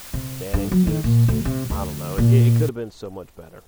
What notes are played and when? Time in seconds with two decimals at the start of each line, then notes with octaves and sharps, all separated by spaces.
0.13 C3
0.54 G2
0.72 F#3
0.87 D#3
1.04 A#2
1.28 D2
1.45 C3
1.70 D2
2.18 A#2